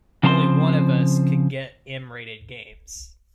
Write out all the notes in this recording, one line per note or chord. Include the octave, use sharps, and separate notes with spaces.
C#3 F3 C4 C5 A#5 C6